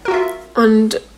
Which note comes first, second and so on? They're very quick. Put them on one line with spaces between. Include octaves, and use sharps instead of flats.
A#4 F#4 F4 E5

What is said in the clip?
Und